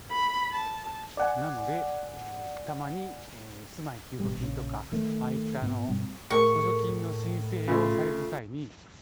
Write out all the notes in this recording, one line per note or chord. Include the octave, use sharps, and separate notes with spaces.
B5
A5
D5 F#5 G#5
G#1 B2 G3
A#1 C#3
D#3 A3
G#2 B3
G2 B2 G3 C4
A2 G#4 A#4 C#6
C#3 A3 F4 C6